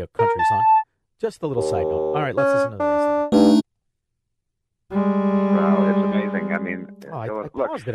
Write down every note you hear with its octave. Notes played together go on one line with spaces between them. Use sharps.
A#4
A5
D#2
C#4
D4
G2 A3 D4 D#4
G3 G#3